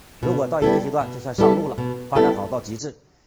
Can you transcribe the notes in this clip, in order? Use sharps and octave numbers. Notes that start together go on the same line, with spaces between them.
B2
G3 B3 E4 A4
B2
G3 B3 E4 A4
B2
G3 B3 E4 A4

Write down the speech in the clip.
如果到一定阶段，就算上路了，发展好到极致。